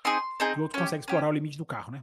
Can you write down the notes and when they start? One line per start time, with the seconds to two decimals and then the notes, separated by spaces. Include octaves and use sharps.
0.05 C4 D#4 G#4 C6
0.40 C4 D#4 G#4
0.74 C#4 G4
1.08 C#4 G4